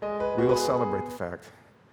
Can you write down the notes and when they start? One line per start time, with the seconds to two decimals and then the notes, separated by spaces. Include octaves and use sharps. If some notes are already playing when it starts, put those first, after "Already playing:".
0.02 G#3 D#5
0.20 B4
0.38 B3 F#4
0.49 B4
0.56 G#4
0.73 B3 G#4